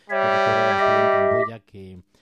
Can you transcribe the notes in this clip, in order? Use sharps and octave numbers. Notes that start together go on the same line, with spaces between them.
G3 C#5 E5
G4 D#5 E5